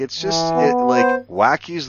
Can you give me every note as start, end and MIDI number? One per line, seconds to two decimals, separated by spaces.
0.18 0.65 52
0.56 1.18 59
0.94 1.15 72